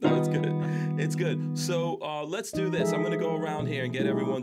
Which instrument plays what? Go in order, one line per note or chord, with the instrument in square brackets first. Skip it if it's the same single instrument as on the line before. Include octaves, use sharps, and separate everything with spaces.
[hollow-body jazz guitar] D#3 E3 G3 B3 D#4 F4
[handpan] E3 D#4 D#5
F3 G#3 G#4 A4 E5
B2
G3 A3 D#4 E4 G4 G#4